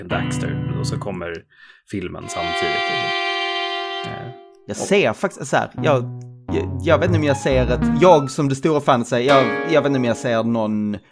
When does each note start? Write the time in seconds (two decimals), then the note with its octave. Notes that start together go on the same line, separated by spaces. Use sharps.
0.11 F2 B2 D3 B3
2.27 F4 G4
5.78 B2
6.48 F#2
6.90 G2
7.07 G#2
7.30 G#5
7.51 B1
7.68 D#3
7.82 A#3
8.03 E6
9.29 A#3 C#4 D4 G#4